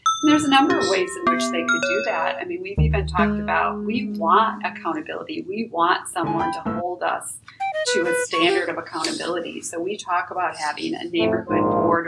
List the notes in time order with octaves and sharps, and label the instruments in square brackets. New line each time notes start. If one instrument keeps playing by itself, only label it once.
[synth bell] E6
G4
B3
F6
C#5
[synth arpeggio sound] D2 D#3
[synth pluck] G#3
[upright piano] D3 G#3 G#5
G5 B5 G6
G1 A2 E6
[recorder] G5
D#5
B4
B4
C#6
G4
[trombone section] F2 A2 A3
A#1 G#2 D#3 F4 C5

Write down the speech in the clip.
And there's a number of ways in which they could do that. I mean, we've even talked about we want accountability. We want someone to hold us to a standard of accountability. So we talk about having a neighborhood board